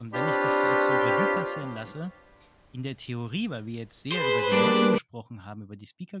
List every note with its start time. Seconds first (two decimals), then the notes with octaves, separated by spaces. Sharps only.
0.13 C4 D4 F4 G4 B4 C#5
4.12 G#4 B4 C5
4.52 G3 A#3 D4 A#4 D5 A5